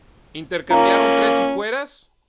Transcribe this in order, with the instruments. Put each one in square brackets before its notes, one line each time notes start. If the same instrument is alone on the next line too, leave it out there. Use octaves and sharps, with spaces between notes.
[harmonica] A#3 C#4 [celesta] F4 F5 A#5